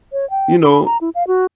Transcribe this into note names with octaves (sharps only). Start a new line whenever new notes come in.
C#5
G5
B5
A#5
E4
F5
F#4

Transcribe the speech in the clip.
you know,